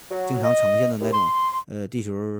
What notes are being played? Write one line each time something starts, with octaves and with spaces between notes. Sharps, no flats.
F#3
D#5
D#2
C6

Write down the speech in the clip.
经常呈现的那种，呃，地球